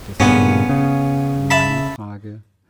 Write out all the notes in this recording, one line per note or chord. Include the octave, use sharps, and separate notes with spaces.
G2 A#2 C#3 B3 C#4
C#3
E5 A5 B5